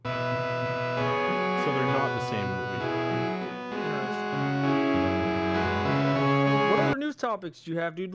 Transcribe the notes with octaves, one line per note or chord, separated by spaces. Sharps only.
B2 B4 E5
B2
B2
B3 G#4 C#5
F#3
B3
B2 F#4 B4
B2
B2
B2 E4 G#4
F#3
B3
G#3 F#4
G#3
C#3
C#4 E4 G#4
F#2
F#2
G#3 F#4 B4
C#3 B4 E5
B4
C#3 G#4 C#5
G#3 G#4 C#5
C#3 F#4 B4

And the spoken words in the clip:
so they're not the same movie. Interesting. What other news topics do you have, dude?